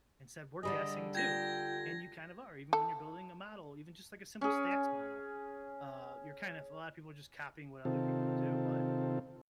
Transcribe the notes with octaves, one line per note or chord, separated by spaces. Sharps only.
D3 G3 G#4 D#5
F4 G5 G#6 A#6
A4
C#4 G#4
C3 D#3 C4 F4 A4